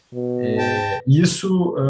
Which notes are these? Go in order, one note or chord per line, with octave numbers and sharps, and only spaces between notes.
B2
G5 A5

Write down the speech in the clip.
É, isso.